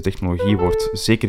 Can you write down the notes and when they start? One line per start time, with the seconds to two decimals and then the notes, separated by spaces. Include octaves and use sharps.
0.39 B4
0.49 F#4
0.59 A4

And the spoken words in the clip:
technologie wordt zeker